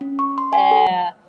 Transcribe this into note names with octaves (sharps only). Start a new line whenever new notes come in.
C#4
C#6
C6
G#5
A4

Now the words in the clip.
é,